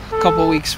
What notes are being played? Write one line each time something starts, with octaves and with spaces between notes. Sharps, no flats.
A4